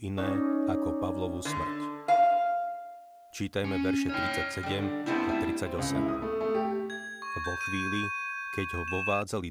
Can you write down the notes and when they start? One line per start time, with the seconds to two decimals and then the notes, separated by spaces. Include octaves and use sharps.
0.17 C#4 D#4 D5 D#5
1.45 D3
2.08 F5
3.64 C#4
4.09 D#4 C#5 G5 F6
4.63 D3 G3
5.06 G3 A3 B3 C4 E4
5.29 G3 E4
5.66 C4
5.78 C#2
5.95 E4
6.08 D#6
6.22 A3
6.41 A3
6.55 G4
6.90 G#6
7.22 C#6
7.44 G6
7.61 D#7
8.88 E7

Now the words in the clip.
iné ako Pavlovú smrť. Čítajme verše 37 a 38. Vo chvíli, keď ho vovádzali